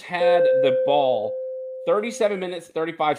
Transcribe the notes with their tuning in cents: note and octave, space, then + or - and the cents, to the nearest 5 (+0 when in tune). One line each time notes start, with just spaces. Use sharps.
C5 -15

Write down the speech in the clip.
had the ball 37 minutes 35